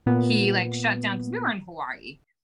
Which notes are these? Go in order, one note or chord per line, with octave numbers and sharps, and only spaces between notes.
A#2 B3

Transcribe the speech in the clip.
he like shut down because we were in Hawaii.